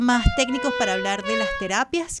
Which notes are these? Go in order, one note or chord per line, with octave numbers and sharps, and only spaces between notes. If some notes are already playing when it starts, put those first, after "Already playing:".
F5
B4
C#5